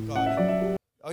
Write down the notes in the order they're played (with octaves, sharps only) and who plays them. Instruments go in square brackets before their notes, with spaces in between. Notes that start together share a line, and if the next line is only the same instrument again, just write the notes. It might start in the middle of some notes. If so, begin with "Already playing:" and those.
Already playing: [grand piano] A2
[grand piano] C#4 [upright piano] F#5
[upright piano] E5
[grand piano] F#3 [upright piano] D5
[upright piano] E5
[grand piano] G4